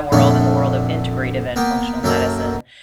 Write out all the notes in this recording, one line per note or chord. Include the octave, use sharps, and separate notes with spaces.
A#1 F2 D3 A3 D4 C#5
A#3 B3 G5
F#2 F#3 A#3 A4 G5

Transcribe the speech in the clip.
world, in the world of integrative and functional medicine,